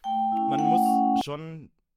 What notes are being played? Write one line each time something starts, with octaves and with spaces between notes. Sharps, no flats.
A3 G5
C#4 E4
A3 F#5
C#4 E4